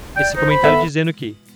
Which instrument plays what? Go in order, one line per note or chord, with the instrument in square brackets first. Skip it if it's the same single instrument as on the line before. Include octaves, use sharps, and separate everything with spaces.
[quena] D5 [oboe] G5
[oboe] D#4 [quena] C5
[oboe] B5
[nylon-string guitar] B3 A4 E5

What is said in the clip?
esse comentário dizendo que